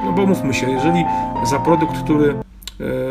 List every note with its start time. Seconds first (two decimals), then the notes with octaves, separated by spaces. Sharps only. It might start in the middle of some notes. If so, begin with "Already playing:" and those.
Already playing: C4 A5
0.10 A#2
0.32 D#4
0.54 F3
0.76 C4 G5
0.99 A#2
1.06 A5
1.21 D#4
1.35 A#5
1.43 F3
1.66 F3 A5
1.87 C2
2.10 A3